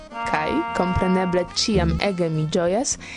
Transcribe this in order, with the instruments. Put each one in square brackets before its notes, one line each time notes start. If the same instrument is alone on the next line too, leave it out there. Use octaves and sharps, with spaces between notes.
[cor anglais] A#3
[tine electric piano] D2 E3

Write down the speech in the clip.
Kaj, kompreneble ciam ege mi gioias,